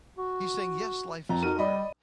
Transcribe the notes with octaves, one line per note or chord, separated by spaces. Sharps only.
F#4
F2 A#5
D#4 F#4 A#4 D#7
G3 D5 D#5 B5